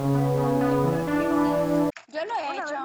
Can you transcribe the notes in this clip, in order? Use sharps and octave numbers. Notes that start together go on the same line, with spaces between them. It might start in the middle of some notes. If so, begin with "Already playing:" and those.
Already playing: C#3
B3
C#3
B3
E3
D4
E3
E3